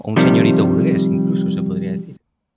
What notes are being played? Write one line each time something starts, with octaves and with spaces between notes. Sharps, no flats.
C3 D#3 F3 G3